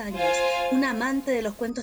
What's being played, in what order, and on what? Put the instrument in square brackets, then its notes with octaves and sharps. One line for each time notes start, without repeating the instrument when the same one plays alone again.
[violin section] F4 C5 F5 G#5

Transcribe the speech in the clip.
años, una amante de los cuentos